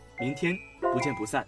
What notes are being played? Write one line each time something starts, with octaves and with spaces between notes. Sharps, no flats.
C#5 F#5 C7
D7 D#7
F4 G4 C5 E5 F5 C6
G5 B5 C7 D7